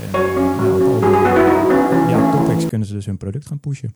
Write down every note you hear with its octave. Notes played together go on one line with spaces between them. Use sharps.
F#3 C#5
C#4
F#3
C#4
F#3 G#4
G#4
B3 F#4
E4
F#3 D#4
B3 C#4
E3 C#4
A3 C#4
E3